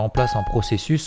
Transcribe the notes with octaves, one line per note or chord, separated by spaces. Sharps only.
G#5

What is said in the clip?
en place un processus